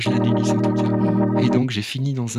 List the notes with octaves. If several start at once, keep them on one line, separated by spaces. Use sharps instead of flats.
A#2 G3 D#4